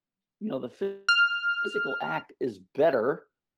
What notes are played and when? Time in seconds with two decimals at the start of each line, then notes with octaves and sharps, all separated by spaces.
1.09 F6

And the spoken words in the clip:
You know the physical act is better